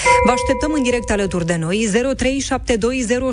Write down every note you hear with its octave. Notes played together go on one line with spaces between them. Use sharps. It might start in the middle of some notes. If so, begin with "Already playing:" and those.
B4 C5 B5 C7 D7